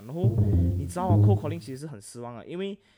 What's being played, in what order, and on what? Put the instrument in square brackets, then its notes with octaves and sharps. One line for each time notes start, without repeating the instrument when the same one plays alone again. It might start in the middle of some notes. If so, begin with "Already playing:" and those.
[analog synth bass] A#2
G#2
F2
G#2